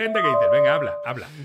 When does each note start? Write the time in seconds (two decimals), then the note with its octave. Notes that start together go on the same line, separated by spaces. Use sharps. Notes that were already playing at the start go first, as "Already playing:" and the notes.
0.06 E5
0.15 D#6
0.24 C6
0.34 D5